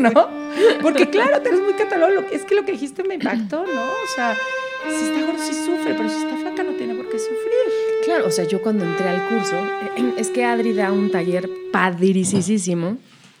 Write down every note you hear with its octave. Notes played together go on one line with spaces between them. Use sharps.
D4
G4
C5
D#4
D#4
F#4
A4
G4
F#4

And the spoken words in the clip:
¿no? Porque claro, tienes muy que- Es que lo que dijiste me impactó, ¿no? O sea, si está gordo sí sufre, pero si está flaca no tiene por qué sufrir. Claro, o sea, yo cuando entré al curso, es que Adri da un taller padricísimo